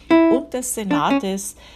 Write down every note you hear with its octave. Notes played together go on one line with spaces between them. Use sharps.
E4
D4
C#4